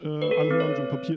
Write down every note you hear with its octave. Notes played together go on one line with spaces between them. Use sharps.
B4
A4
B4
C4
C#5